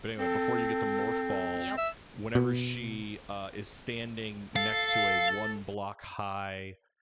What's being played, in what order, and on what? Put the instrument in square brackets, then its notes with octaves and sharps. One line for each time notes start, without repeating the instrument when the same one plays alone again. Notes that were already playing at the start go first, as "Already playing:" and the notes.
[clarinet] C4 [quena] A4
[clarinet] E5
[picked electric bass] B2
[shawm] A4 [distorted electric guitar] F5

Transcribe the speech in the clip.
But anyway, before you get the morph ball, Yep. whenever she uh, is standing next to a one block high